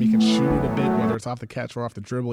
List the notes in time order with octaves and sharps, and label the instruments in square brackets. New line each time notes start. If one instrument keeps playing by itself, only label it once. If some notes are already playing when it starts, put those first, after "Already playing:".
Already playing: [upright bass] A3
[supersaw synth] A2 E3 B3
[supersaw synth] F#2 F#3 A3 [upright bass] G3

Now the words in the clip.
He can shoot it a bit, whether it's off the catch or off the dribble.